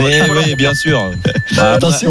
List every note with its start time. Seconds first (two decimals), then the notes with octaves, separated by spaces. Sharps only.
0.12 A6
1.58 C5 F6